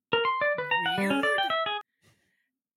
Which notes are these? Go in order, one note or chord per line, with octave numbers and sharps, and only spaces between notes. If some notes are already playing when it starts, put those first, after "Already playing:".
A#4
C6
D5
B4
A#5
F#5
G3
C#4
D5
G5
E5
G#4